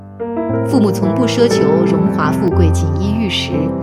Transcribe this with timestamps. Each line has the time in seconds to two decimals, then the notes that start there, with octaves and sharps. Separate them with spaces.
0.20 A#3
0.36 E4
0.53 A#4
0.71 G3
0.88 A#3
1.04 E4
1.21 A#4
1.38 G3
1.56 C3
1.72 G3
1.89 F2
2.06 F2
2.23 C3